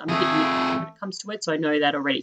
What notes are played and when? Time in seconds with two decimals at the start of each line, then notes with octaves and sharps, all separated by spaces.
0.09 F2 A3 G#4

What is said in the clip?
I'm a bit nitpicky when it comes to it, so I know that already.